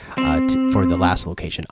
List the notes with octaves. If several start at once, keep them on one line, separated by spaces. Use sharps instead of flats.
C4